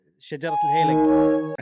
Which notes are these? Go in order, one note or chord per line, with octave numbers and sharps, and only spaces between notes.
G#5
D#3
C#5